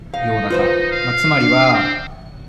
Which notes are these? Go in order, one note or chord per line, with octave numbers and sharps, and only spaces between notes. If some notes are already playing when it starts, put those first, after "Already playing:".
D#4 F5
F4 B4 C5
F5
D4
C4